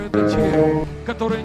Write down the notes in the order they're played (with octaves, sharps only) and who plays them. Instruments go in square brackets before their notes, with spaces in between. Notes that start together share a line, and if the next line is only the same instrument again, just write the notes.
[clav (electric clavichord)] G#2
D#3
D#3